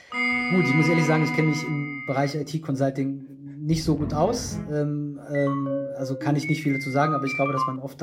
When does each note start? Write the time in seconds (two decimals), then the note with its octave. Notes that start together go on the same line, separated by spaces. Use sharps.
0.12 B3 D#6 C7 C#7
3.71 D1
3.84 F#1 E2 G2 D3
4.00 A1 G2 A3 B3
4.22 B1 G#2 A3
4.37 F#1 C2 G2
4.51 B1 G#2 E3 G#3
5.35 B6
5.47 C#6
5.66 C#5
5.99 C5
6.21 D#4
6.43 C#7
6.69 C7
7.01 D#6
7.27 D7
7.46 D6
7.57 C6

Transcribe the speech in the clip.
Gut, ich muss ehrlich sagen, ich kenne mich im Bereich IT-Consulting nicht so gut aus. Ähm, ähm, also kann ich nicht viel dazu sagen, aber ich glaube, dass man oft